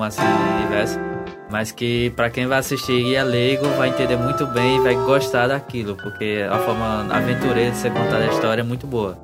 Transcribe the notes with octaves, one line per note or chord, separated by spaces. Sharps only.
F3 G3 E4 G4
D6
D5
F3 G#3 E4
E6
G4 A5
E5 A#5
F#6
F#4 C#5 G5 D#6
D#3 G3 C4 D#5 G#6 B6
G#3 C#4 D#4 F#4
D3 D#3 D4 G4 D5 F5
E4 G#4 A4 B4 C#5 D#5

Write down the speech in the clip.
assim no universo. Mas que para quem vai assistir e é leigo, vai entender muito bem e vai gostar daquilo, porque a forma aventureira de ser contada a história é muito boa.